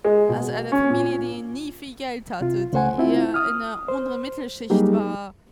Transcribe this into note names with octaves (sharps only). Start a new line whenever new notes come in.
G#3
B2
C#4
A#2
C3 F4
C#2 C#3 A3 C5 F#5 G#5
C4 E4 F4
D#6 F6
C5
F#3 G3 A#3 D#4 G4 G#4